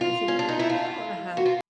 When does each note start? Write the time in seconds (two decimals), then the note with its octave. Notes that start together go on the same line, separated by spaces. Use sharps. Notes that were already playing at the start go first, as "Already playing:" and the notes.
0.01 F4
0.28 C#4
0.39 D4
0.49 D#4
0.59 E4
0.70 F4
1.37 F#4
1.46 F4